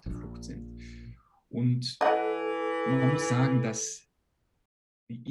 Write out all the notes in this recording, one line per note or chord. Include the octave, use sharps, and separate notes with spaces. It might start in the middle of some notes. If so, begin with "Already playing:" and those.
A#1
E3 A4 D#5 F#5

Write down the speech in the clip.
der Flucht sind. Und man muss sagen, dass die